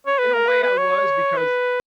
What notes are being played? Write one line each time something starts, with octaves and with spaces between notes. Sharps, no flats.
C#5
B4
A#4
B4
B4
C#5
B4